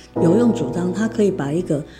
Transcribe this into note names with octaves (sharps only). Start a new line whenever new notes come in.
A#2 G#3 B3 E4 A#4